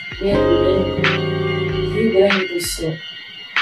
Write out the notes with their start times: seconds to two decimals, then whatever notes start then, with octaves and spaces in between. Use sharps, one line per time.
0.31 F#1 D2 C#4 D#4 G#4 C5
0.97 G2 D#3 F#3 F#4 G4